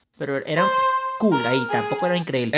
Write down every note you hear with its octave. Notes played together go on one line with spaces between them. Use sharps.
C5
A#4
G#4